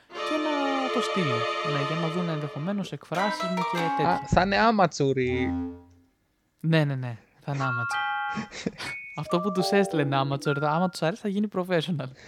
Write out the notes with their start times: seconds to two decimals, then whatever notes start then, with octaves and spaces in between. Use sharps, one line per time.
0.11 F4 A4 D5 D#5
3.15 C4 D#4 F#5 B5
3.40 E5
3.57 A#4 D6
3.75 C#4 D4 G#4 C5
5.24 F2
7.60 C#6 F6 E7
7.91 G#5 D#6 G6 B6 G7
8.86 C#7 D#7
9.25 D#5 D6
9.59 G4 A4 D5 F5 G5
9.91 D4 E4 B4
10.45 F6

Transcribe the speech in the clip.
και να το στείλω. Ναι, για να δουν ενδεχομένως εκφράσεις μου και τέτοια. Α, θα είναι άματσουροι. Ναι, ναι, ναι. Θα είναι amateur. αυτό που τους έστειλε είναι amateur. Άμα τους αρέσει θα γίνει professional.